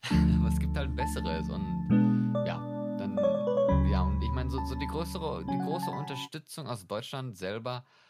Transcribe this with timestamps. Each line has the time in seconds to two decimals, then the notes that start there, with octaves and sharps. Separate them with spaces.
0.10 D2 D3 F3 A3 D4 A5
1.00 A5
1.89 B2 G#3 B3 D4
2.35 D5
3.17 D5
3.23 C#5
3.35 D5
3.47 B4
3.57 C#5
3.68 D2 C#3 F#3 C#4 B5
4.58 A5
5.48 C#3 F#3 C#4 G#5
5.60 F#5
5.71 G#5
5.83 A5
5.93 B5